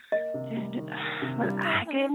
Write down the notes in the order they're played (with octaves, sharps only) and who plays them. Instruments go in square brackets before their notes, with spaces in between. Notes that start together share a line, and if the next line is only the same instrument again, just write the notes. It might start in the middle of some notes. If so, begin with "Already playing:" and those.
[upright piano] A#3 [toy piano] D#5
[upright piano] C3
G3
D#3
A#3
C3
G3